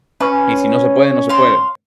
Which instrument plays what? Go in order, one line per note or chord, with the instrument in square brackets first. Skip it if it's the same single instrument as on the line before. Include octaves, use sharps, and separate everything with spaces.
[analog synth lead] C#4 [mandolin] B4
[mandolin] F5 C6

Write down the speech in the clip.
Y si no se puede, no se puede.